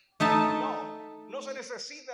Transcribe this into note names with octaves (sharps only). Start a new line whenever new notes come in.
A3 D#4 E5 A5